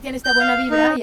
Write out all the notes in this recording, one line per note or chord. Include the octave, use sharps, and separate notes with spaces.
G6
F5
D#4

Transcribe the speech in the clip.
tiene esta buena vibra y